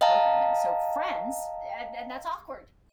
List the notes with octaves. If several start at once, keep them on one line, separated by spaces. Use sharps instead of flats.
D#5 F5 G5 A5 A#5